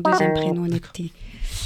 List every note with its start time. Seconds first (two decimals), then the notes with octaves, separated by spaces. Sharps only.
0.05 D#4
0.12 F#4
0.20 D#3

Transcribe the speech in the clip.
deuxième prénom, honnêteté.